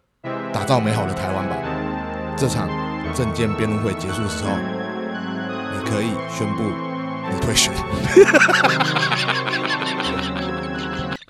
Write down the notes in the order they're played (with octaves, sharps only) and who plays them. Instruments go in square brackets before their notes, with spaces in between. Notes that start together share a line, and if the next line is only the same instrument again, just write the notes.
[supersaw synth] C3 E3 G#3 C4 E5
F#5
G#5
D#2 D#3 G#3 C4 A5
C6
E2 D#3 A3 C#6
E6
F#6
G#2 F#3 A3 C4 G#6
G#6
F#6
D#6
A2 E3 C4 C#6
C6
C3 F#3 A3 C4 A5
C#6
C3 D#3 F#3 C4 C6
C#6
C6
A5
D#2 C#3 F#3 C4 E6
G#6
F#6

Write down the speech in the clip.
打造美好的台湾吧。这场政见辩论会结束的时候，你可以宣布你退选。